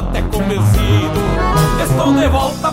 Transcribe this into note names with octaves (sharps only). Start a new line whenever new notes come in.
F1
G3
G#2
A1
G#2
D#3
G1
D#3
D#1
C3
C#4
D#2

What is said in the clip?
até convencido. Estou de volta